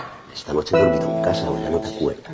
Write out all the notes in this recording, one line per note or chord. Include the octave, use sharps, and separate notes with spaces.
A2 E3 C4 B4 E5 E6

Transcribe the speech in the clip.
Esta noche he dormido en casa o ya no te acuerdas.